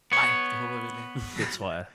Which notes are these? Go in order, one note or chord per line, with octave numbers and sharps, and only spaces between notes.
B3 C#5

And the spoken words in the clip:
Nej, det håber jeg virkelig ikke. Det tror jeg.